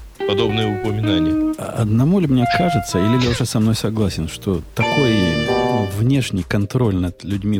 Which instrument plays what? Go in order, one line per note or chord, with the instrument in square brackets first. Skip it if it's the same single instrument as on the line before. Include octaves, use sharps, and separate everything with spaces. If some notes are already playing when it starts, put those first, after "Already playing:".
[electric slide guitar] G4
F#4
D#4
[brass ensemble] F5
E4
[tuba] A#2 [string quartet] D5 [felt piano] A5 D7
[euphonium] B2 [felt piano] G4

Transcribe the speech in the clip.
подобные упоминания. Одному ли мне кажется, или Леша со мной согласен, что такой внешний контроль над людьми